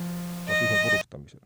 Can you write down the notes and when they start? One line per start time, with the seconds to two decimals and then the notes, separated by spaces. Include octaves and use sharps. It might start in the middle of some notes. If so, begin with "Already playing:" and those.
Already playing: F3
0.48 D#5